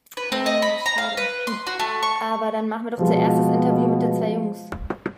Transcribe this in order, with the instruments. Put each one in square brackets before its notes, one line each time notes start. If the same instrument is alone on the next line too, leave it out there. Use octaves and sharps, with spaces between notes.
[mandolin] B4
C4
D#5
B5
A#5
F5
B4
C6
F#4
A3
C#6
[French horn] B2 [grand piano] F3 G#3